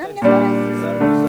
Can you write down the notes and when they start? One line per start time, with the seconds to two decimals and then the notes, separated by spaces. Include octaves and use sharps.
0.22 A#2 G3 D4
1.00 D3 A3 D4